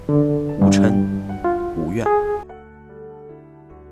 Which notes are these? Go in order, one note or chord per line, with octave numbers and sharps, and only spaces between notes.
D3
G2
F4
G#4